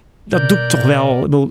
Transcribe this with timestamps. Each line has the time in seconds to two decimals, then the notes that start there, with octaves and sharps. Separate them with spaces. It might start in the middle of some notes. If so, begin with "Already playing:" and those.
0.32 B2 A#4 D5 G6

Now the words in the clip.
dat doet toch wel.